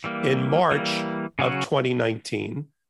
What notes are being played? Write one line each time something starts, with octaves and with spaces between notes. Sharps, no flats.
E3 G3 A#3
E3 G3 A#3
C#3 F#3 C#4 F#4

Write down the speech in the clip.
in March of 2019